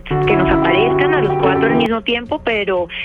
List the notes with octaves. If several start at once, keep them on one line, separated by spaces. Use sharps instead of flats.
D3 F#4
E4
F#2
E4
D3 G4
F#4
F#2 F#4
D3
G4
F#2 A4
G4
E3 G4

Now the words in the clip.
que, nos aparezcan a los cuatro al mismo tiempo, pero